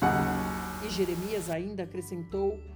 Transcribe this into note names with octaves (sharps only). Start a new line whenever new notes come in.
D#2 C#3 F#3 C#4 F#5